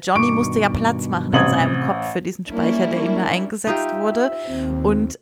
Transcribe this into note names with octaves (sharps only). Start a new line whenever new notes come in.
G2 B2 D#3 C#6 D6 D7
A1 C3 C5 D#6 G#6 F#7
G3 A#3 C#4 D4 E4
D#4 F4 G4 E5
D#2 C4